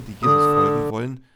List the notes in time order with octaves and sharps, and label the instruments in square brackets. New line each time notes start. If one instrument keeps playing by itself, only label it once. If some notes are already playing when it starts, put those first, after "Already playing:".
[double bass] D3 [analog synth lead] D#6